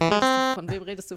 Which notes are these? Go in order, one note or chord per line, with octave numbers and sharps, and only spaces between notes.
E3
G#3
C4